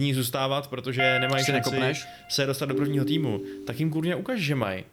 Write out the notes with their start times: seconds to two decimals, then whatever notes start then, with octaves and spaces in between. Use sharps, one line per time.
1.00 F5
2.68 B3 D4 G4